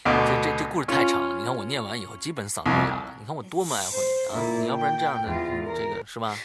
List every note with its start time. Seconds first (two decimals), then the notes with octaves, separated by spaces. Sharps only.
0.05 D2 B2 D3
0.88 C#4 F4
2.66 C2 F2
3.92 C5
4.32 A#2 E4
4.70 G5
5.25 E2 F4
5.65 A#4